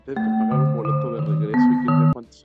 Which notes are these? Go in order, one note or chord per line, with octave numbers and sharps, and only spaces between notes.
A3
D3
D3
D#3
B3
D#3